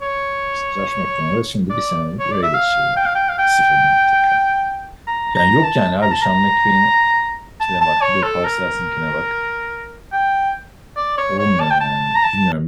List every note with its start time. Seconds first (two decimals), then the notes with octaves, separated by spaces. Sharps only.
0.02 C#5
1.70 D5
2.20 C#5
2.32 D5
2.43 E5
2.54 F5
2.97 G5
3.06 F5
3.15 G5
3.29 F5
3.38 G5
5.07 A#5
5.35 A#5
5.63 A5
6.02 A#5
6.11 A5
6.22 A#5
7.60 A5
7.81 A5
8.02 C#5
8.23 A4
8.44 A#4
10.12 G5
10.97 D5
11.18 C#5
11.39 C#5
11.60 A5
11.71 G5
11.81 A5
12.15 A#5
12.23 A5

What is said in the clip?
İşte Josh McDaniel'da şimdi bir senelik Raiders şeyi var. Sıfırdan tekrar. Yani yok yani abi Sean McVay'inkine bak. Bill Parcells'inkine bak. Olmuyor yani. Bilmiyorum.